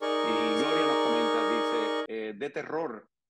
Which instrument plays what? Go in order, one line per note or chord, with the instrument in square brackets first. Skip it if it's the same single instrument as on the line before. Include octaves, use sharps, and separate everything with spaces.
[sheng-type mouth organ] D#4 G#4 A#4 D5 C#6